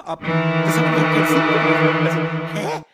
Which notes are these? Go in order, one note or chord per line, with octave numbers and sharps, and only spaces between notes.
D#3 E3